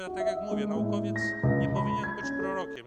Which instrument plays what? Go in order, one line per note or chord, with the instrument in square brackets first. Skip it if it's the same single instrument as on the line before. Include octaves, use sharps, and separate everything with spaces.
[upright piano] F#4
E5
D#5
G#3
A2
A#6
C#2
B5
G#6
C#4
A4